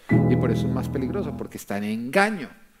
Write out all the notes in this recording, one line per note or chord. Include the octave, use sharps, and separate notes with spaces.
E1 B1 E2 B2 G#3 B6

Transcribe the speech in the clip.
Y por eso es más peligroso, porque está en engaño.